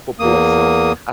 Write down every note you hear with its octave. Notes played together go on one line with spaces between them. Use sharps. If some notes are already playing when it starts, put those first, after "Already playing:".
E2 A#3 D#6